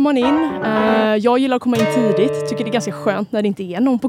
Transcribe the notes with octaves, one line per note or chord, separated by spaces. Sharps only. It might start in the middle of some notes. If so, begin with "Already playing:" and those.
D#4 B4 E5 F#5 A#5 C#6
C5 G5 A#5
F#3 D4
G#1 D3 F#6
A#3 C#4 B4 C#5 E5 G5
G3 A#3 C4 F#5
D3 D#4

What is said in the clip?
man in. Eh, jag gillar att komma in tidigt, tycker det är ganska skönt när det inte är någon på